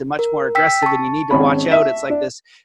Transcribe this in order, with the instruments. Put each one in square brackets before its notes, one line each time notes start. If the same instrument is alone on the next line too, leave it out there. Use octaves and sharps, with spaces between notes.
[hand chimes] A#4
G5 E6 B6
A5 C#6
[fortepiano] G#1 C#4 B5
E5
D4